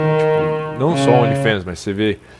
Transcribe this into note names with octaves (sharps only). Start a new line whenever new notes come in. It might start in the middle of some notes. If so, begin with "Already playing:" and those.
Already playing: D#3
C#3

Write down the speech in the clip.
tipo, não só OnlyFans, mas você vê